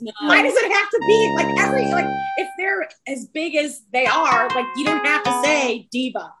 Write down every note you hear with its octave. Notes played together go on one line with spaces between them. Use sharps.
D4
C#2 A#5
G5
C5
F#4
C5
G#4
B3
E5